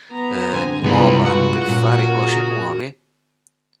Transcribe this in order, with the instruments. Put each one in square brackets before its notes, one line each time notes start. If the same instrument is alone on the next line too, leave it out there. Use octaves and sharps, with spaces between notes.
[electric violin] B3 A#5
[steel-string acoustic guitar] D3 C4 [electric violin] C5 G#5
[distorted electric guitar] C2 B5 [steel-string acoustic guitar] G2 G#3 B3 [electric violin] F4
[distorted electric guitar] F#4
[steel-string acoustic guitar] A#2 C#4 [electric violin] A#4 F#5
[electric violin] G#4 A#4